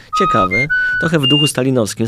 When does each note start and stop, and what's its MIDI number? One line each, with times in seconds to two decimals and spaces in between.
0.13 0.46 87
0.51 0.64 96
0.70 1.07 90
1.23 1.47 101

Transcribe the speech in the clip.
Ciekawe. Trochę w duchu stalinowskim.